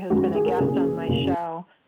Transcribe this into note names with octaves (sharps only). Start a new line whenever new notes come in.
F#2 D#3 G#3 C#4 F#4
G#4
A#4
F#1 F#2 C#3 A#3 C#4 G#4
F#1 F#2 C#3 A#3 C#4